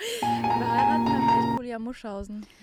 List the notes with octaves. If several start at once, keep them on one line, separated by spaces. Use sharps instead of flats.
A#2 G#5
A#3 G#5
A#5
A#3
G#5
A#2
C#3 A#5
A#3 A#5